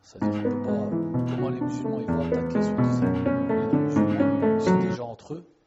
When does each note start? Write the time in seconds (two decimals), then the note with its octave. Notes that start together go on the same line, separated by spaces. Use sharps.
0.22 G#2
0.45 B3
0.68 G#3
0.92 E3
1.14 B2
1.38 F#4
1.61 D4
1.84 A3
2.08 E2
2.32 B3
2.55 G#3
2.78 B2
3.02 F#2
3.26 C#4
3.49 A3
3.73 D3
3.96 G#2
4.20 C#4
4.42 A3
4.67 F#3